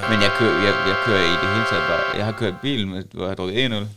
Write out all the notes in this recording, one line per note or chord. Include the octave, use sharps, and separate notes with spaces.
G4 C5 C#5 E5 F5 G5